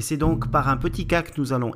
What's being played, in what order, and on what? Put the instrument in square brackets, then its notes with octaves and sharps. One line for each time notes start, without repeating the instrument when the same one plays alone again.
[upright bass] F1 A#2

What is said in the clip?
c'est donc par un petit cas que nous allons